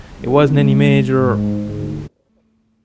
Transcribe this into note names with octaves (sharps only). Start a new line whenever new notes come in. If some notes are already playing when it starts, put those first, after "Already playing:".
C2
G#3
G#2
D2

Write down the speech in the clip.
it wasn't any major